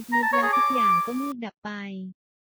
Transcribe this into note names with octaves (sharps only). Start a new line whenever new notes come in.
A#5
A5
C#5
G#4
D6